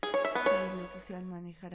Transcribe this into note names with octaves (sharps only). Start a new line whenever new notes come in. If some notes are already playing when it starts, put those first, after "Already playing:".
G#4
C#5
E5
B3
C#5